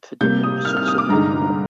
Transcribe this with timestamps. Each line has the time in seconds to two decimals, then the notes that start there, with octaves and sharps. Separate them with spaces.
0.21 C3 G3 A#3 G6
0.43 D#6
0.65 F6
0.77 F6
0.88 D#6
0.98 D6
1.10 G2 D3 G#3 D#4 A#5